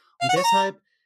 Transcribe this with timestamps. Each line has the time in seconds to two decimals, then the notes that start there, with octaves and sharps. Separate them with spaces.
0.21 F5
0.29 F#5
0.36 C#5
0.44 A#5